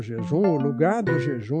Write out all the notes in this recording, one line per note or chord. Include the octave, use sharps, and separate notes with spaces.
F3
D5 F5 A5
A#3
C3 F4 B4 F#6 A#6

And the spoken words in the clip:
jejum, o lugar do jejum